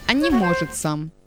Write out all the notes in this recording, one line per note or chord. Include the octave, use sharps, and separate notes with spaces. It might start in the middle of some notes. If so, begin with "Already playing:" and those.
C#5
F#4
C5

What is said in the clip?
А не может сам.